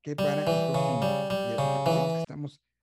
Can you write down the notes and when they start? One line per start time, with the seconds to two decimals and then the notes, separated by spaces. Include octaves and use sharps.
0.19 G3
0.47 E3
0.75 C#3
1.02 G3
1.30 G3
1.58 C#3
1.86 E3